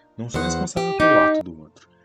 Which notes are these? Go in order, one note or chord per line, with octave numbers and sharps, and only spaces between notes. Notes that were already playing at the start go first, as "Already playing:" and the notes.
E2 C5 F#5
G4
D#4 G4